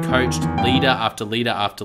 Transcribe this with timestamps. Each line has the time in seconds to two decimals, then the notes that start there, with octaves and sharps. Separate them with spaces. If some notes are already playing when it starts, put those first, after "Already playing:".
Already playing: E3
0.09 E2
0.26 D#3
0.42 E2
0.58 G2 G5
0.74 E3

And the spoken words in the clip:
coached leader after leader after